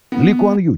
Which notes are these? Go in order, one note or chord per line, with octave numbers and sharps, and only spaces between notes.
B3